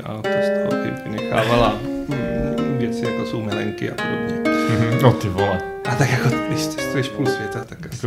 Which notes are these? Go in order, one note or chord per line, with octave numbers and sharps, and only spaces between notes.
G3 G#3
C4
A#3 C5
C4
F4
C#4
G3 A#3
C4
C5
F4
G#3 A#3
D#4
C#5
G4
G#3
A#3
D#4
D#3
C3 C#5
G#2
G4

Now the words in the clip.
a ta z toho i vynechávala mm, věci, jako jsou milenky a podobně. No ty vole. A tak jako, když cestuješ půl světa, tak asi...